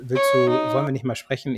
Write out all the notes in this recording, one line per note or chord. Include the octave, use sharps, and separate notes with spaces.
C#5
D#4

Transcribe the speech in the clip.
Willst du, wollen wir nicht mal sprechen?